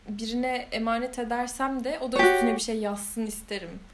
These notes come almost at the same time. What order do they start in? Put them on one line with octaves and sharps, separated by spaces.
C#5 G4 F#4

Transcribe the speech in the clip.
Birine emanet edersem de o da üstüne bir şey yazsın isterim.